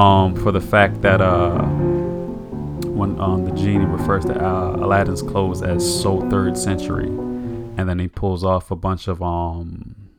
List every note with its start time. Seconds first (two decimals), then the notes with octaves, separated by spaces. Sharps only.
0.07 A1
0.32 F3
0.56 A2
0.80 A1
1.04 A1
1.30 F3
1.54 D2
1.79 F3
2.04 C3
2.27 A3
2.52 D2
2.77 F3
3.01 D#2
3.26 F#3
3.50 D#3
3.75 D#2
3.99 D#2
4.24 F#3
4.49 F#2
4.73 F3
4.98 C#3
5.22 A3
5.46 F#2
5.71 F3
5.95 B2
6.20 B3
6.45 F#3
6.69 D4
6.93 B2
7.18 B3
7.43 A#2